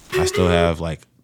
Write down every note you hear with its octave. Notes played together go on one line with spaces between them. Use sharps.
F#4
G#4